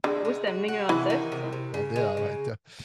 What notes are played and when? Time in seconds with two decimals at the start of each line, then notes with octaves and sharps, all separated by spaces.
0.04 D3 G#3
0.25 G#3
0.47 F#4
0.68 F#4
0.89 C3 E3
1.10 D#3
1.32 C3
1.52 C3
1.74 C#3
1.96 G#3
2.17 C#3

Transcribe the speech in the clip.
god stemning uansett. Så. Ja, det veit jeg.